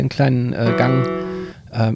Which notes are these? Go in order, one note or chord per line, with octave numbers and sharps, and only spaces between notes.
E3 F#3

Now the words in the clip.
einen kleinen äh, Gang äh,